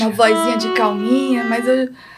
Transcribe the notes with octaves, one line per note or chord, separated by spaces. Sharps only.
E4
F#4
F#4
G4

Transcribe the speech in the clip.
uma vozinha de calminha, mas eu.